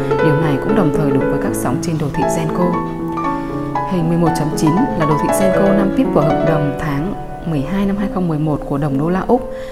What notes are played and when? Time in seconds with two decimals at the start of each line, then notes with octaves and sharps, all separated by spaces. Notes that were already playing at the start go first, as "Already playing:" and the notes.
Already playing: C#3 A3 A4 C#5
0.11 A4
0.18 C#3 B4
0.44 C#3
0.69 C#4 A4
0.94 G#3
1.11 A4
1.20 C#4 B4
1.46 A2
1.71 E3
1.97 E3
2.15 A5
2.22 A3 E5 G#5
2.48 A3
2.61 B5
2.73 E3 A5 C#6
2.99 E3
3.17 D6
3.24 C#4 A5 C#6
3.49 C#3
3.75 D4 G#5 B5
4.01 B3
4.26 E3 F#5 A5
4.52 G#3
4.67 B5
4.77 A3 F#5 A5
5.02 A3 C#6
5.11 B5
5.19 A5
5.28 D4 E5 G#5
5.40 C#5 E5
5.53 E3 B4 D5
5.66 C#5 E5
5.79 C#4
6.05 F#3
6.22 E5
6.30 D3 D5 F#5
6.40 E5
6.47 B4 D5